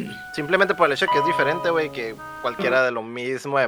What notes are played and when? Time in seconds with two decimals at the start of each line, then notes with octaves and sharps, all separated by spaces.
0.07 F#5
1.08 C#3 D#5 B5
2.18 D#4
2.59 F3 G3 A3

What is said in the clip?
Simplemente por el hecho de que es diferente, güey, que cualquiera de lo mismo de